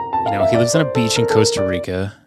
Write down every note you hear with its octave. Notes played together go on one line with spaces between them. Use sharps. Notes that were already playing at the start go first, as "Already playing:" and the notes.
Already playing: A#5
A5
F5
E5
D5
C5
A4
A#4
A4
A#4
D5